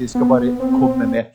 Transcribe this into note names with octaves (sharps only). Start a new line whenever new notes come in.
B3
C4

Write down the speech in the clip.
jeg skal bare komme med